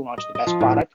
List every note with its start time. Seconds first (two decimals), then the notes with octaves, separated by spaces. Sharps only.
0.18 D#5
0.35 D#5
0.47 F3
0.61 A2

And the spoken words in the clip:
launch the best product.